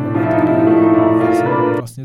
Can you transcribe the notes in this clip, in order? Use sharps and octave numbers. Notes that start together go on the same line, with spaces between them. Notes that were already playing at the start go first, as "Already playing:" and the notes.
Already playing: A2 A3 D4
F3 F4
E4
D#4
A2 E4
A3
D#4
A#2 E4
A#3 F4
D4 B4